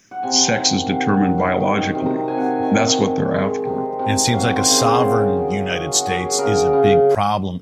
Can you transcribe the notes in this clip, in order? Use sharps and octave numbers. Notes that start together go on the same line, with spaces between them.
F#5
C3 G#5
D#3
F5
C3 F#5
F#5
F#3
F5
D#3
C3
A#5
C3 G#5
F#5
G#5
D#3
F3
G#3
C3
C3
F#3 F5
C5
C#3 A#4
G#4
F4
C#3 F#4
F#3
D#5
F#3 C#5
F#4
F#3
G#4 A#4
C#3 A#4
C#3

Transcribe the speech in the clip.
sex is determined biologically. That's what they're after. And it seems like a sovereign United States is a big problem